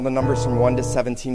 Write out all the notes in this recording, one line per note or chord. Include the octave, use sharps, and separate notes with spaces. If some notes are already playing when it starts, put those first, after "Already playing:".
D2 A#2 B4 D#5 A5 D#7